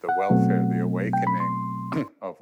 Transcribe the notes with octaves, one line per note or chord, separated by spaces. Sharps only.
F#5
B2 F#3 A3 C4
G5
B5
C6